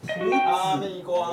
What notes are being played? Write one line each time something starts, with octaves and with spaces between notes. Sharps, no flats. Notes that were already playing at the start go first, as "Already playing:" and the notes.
D#5
F#4
G5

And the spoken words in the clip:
哈密瓜。